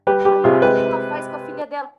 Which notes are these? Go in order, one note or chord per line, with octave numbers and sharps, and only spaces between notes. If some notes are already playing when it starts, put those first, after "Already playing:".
G3 G4 B4
G3 G4
C3 F4 G#4
G#3 G4 B4